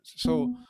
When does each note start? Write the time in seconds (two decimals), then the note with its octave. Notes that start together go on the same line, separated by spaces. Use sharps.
0.25 B3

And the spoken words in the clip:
So